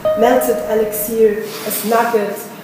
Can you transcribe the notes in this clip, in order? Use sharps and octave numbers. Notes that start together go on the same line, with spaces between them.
D#5